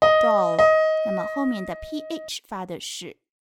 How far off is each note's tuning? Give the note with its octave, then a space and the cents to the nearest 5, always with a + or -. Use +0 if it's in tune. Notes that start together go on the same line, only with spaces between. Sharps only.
D#5 +0
D#5 +15